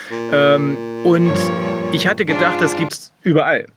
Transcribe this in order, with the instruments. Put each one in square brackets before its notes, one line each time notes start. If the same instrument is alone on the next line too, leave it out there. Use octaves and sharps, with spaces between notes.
[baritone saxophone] A#2
[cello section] G2 F3 C#5
[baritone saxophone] G#2 [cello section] D4 F4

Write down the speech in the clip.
Ähm, und ich hatte gedacht, das gibt es überall.